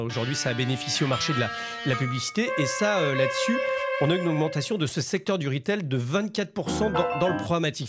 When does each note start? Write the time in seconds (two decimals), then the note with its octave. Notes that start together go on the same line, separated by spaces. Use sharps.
0.10 D3
0.95 G2 B3
1.13 E3 E6
1.32 A#3
1.93 D#6 C#7
2.46 C5 C#5
6.66 D#2 F#3 C4
6.82 B3 G6
6.94 B4 F5 A5 B5 C6 E6
7.10 F5 C6 E7
7.25 G2 C4 D#4 G6 G#6 F#7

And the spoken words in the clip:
Aujourd'hui, ça a bénéficié au marché de la, publicité. Et ça, là-dessus, on a une augmentation de ce secteur du retail de 24% dans, dans le programmatique.